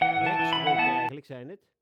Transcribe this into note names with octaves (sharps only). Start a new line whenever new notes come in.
E3 F#5
E3
A5
E3
B5
E3
F#5
B3 A5